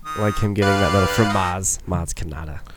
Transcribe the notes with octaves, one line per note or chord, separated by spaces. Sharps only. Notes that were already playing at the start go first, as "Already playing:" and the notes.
D#3 D#6
D3 G4 B4 D5 F5 F#6
F3 B3 D#5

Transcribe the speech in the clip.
like him getting that medal from Maz, Maz Kanata.